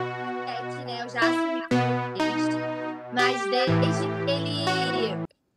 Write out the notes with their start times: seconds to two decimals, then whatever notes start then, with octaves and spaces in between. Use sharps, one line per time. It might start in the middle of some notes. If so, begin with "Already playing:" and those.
Already playing: B2 F#4
1.22 E4
1.71 B2 B3
2.20 D#4
3.19 G4
3.67 A2 E3
4.67 F#4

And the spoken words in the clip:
é né? Eu já assumi para vocês. Mas desde que ele